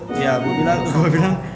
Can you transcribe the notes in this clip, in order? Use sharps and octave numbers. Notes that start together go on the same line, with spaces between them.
B2 A#3 C#4 G#4 B4 D#5 F#5
B2 F#3 A#3 F4 F#5 A#5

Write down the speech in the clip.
ya gue bilang, gue bilang,